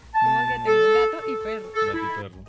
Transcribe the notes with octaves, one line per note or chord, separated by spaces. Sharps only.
A5
A4
A4
A4
E4